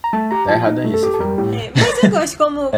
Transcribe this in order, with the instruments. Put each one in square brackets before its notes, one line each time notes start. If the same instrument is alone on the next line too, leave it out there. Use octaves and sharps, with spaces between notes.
[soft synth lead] A#5
[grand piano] A3 [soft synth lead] A5
[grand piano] G4 [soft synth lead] A#5
[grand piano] F3 [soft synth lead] A5
[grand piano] D#4
A3
[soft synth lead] A4
[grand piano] G4
[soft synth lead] A4
[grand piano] G3 [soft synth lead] A#4
[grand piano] A2 [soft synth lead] G4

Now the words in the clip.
Tá errado aí esse filme. É, mas eu gosto como, É.